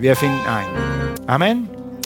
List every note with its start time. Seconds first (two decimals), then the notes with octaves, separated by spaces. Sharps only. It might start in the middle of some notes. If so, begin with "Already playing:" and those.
0.14 C5 G5 G#5
0.74 C#2 C#3 A#3 F#6